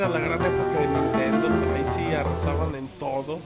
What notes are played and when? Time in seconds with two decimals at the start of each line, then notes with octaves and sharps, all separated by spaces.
0.03 B2 F4
0.22 E2
0.40 B2 G4
0.59 B2
0.76 E2 A4
0.95 B2 E4
1.14 A3 E4
1.32 A3 F4
1.51 E2 G4
1.69 E2
1.87 B2
2.06 E2
2.25 E2 A4
2.42 E2 B4